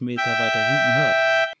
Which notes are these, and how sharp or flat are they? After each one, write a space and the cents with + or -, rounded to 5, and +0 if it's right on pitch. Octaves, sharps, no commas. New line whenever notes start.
E5 +0 G5 +0